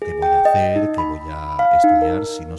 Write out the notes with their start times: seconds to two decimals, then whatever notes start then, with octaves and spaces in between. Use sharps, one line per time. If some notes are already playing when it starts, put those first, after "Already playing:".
0.02 G#4
0.22 G5
0.45 D#5
0.76 D#4
0.98 B5
1.59 F5
1.84 D#4
2.02 A#4